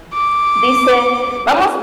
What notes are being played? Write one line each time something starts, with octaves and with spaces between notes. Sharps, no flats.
D6